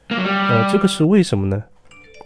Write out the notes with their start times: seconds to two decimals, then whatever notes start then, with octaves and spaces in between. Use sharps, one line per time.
0.11 A#3
0.18 F#3
0.24 G3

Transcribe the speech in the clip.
呃，这个是为什么呢？